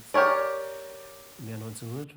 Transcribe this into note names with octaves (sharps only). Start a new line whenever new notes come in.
G4 A#4 C#5 D5